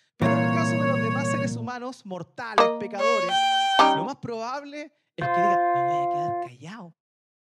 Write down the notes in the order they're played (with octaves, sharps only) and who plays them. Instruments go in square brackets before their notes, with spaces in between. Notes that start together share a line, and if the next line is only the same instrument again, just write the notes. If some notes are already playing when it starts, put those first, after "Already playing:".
[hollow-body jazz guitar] C2 E3 [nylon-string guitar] A#2 F5 [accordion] C#5
[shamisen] A#3 D#5
[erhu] C#5
G5
[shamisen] G3 C#4 D#4
[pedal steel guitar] F4 C5